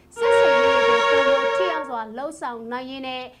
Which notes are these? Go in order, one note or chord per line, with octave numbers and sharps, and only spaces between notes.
A#4 C#5